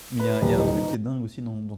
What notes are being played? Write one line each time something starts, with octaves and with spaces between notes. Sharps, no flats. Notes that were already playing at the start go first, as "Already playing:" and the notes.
B4
D#1
D#4